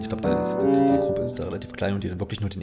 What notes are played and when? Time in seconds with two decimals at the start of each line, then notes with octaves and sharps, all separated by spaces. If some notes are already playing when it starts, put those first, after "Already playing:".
Already playing: A2
0.24 F#3 B3 D4 F#4
0.56 C#3 G3
0.89 D4 G4 D5
1.21 B2